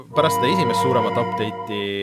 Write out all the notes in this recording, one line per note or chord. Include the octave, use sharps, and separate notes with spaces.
G#1 F#3 A#4 F5 B5